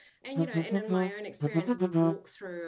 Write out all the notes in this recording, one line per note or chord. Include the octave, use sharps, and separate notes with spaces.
E3
E3
G3
F#3
D3
E3
B3
F#3
E3